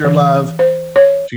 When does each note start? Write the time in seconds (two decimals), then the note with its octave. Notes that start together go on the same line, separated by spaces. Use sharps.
0.05 E3
0.59 C5
0.96 C#5